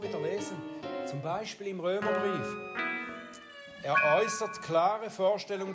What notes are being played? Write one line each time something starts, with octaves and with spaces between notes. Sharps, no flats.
G4 A4 A#4 D#5 E5
D#3 D4
C4 C#4 F4 F#4
F#3 G#3 G#4 D#6
A#3 B3 E4
C#6 F#6 G#6 D7 D#7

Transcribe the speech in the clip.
wieder lesen, zum Beispiel im Römerbrief. Er äußert klare Vorstellungen